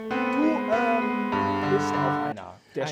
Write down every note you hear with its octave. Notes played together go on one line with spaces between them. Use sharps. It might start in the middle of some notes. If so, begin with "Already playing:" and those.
Already playing: A3
B3 C4
G#3
B3
G#3
G2
D3
D3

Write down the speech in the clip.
du ähm, bist auch einer der Einer.